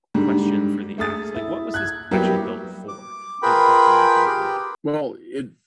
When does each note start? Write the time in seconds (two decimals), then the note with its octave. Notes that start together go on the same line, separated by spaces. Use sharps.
0.14 G#2 D3 G3
0.98 A3 G#4 D#6 A6
1.35 E4
1.74 F#6 G#6
2.11 F#3 G3 A#3 B3 E4 G4
2.88 D6
3.43 F4 G#4 A#4 B4 G5 B5
4.26 G4 G5